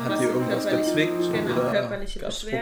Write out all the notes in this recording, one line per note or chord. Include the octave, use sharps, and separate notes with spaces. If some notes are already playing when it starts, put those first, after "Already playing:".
Already playing: A#3
D#4
A#4
C4
D#4
D#4
F3
F3
F3
D#2
A#3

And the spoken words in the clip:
Hat was dir irgendwas körperlich- gezwickt genau, oder körperliche Beschwerden.